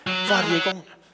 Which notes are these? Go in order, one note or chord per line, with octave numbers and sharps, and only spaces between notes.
F#3
B3
A#3
G#3
F#3